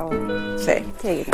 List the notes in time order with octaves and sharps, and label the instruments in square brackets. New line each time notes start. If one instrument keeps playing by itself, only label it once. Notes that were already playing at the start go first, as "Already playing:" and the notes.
[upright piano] G#2 [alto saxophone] A4
[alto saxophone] B4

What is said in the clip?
favor. Sí. Sí.